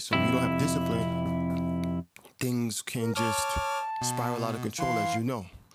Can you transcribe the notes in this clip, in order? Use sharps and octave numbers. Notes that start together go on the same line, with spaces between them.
F2 C3 E4
A#4
C#5 A5 D6 F6
B2
E3 F5 C6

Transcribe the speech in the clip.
So when you don't have discipline, things can just spiral out of control, as you know.